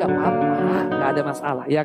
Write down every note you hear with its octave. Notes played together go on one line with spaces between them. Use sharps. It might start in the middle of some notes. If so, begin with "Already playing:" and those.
Already playing: F#3 B3
D3
A#3
D3
F#3
D3
B3 D#4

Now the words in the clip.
nggak apa-apa, nggak ada masalah, ya